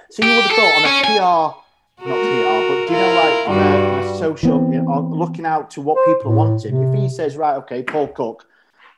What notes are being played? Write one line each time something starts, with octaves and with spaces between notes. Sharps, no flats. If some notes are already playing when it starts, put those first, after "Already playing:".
G4
A4
C#4
G#5
F#4 A#4
E4 F4 A#4
G2 G3 F#4
E3 B3 C4
C5
A2
C3